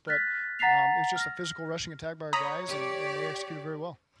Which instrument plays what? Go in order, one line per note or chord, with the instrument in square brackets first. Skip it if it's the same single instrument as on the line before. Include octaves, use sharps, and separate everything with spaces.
[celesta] F6 F#6 A6 B6
F#5 A#5 A6 B6 C7 F7
F6 A#6
[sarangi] C#5 [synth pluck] A#5 B5 D#6
[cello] G4 D5